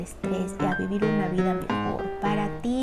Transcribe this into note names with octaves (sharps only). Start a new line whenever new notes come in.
G3
D3
G6
D#3
F#3
G#2
G4
D#3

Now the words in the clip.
estrés y a vivir una vida mejor para ti